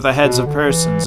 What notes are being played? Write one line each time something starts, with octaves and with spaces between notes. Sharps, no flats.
B2
D3
E3